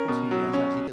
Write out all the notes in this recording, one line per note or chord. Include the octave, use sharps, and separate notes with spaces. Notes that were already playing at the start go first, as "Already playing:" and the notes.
Already playing: C#4 A#4
B2
F#3
C#4